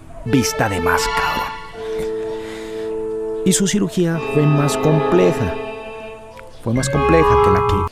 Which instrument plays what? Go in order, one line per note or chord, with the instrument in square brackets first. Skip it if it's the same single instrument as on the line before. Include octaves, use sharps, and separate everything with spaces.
[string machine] A4
A5 B5 C#6 F6
[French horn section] A3 E4 A4
[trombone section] G#2 C3 G#4 [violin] A3
[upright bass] C#3 [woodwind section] C#5 [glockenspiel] G6 C7
[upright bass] C#2 [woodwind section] G#4 [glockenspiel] C#6 D#7
[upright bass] F#1 D#2 [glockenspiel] B5 D6
[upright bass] F2 A#2 [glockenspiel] A5 E6 C7
[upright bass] F2 G#3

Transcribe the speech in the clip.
vista de más, cabrón. Y su cirugía fue más compleja. Fue más compleja que la, que,